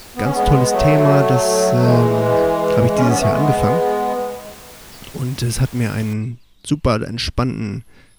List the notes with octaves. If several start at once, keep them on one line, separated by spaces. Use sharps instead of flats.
B3
C#4
G#3 B3
F#3 A3
F#3
E3 G#3
C#4
B3
A3
G#3 B3